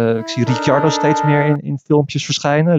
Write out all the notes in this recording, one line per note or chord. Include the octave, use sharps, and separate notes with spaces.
E4
D4 D#4 A4 A#4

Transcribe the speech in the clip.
Ik zie Ricciardo steeds meer in, in filmpjes verschijnen.